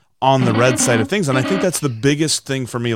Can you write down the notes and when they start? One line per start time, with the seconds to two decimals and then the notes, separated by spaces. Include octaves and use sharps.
0.41 F3 G3
0.49 D4
0.54 B3 C#4
0.67 C#4 D#4
0.80 B3 C#4
1.34 D4
1.44 C#4 D#4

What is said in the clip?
on the red side of things. And I think that's the biggest thing for me.